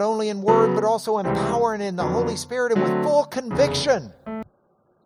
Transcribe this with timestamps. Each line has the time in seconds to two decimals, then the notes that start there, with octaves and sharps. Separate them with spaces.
0.48 C#3 F#3 B3
1.24 C#2 C3 E3 G3 C4
1.99 F2 D3 F#3 B3
2.75 D3 F#3 A3 C4
3.51 F1 E2 C#3
4.26 A3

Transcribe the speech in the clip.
only in word, but also in power and in the Holy Spirit and with full conviction.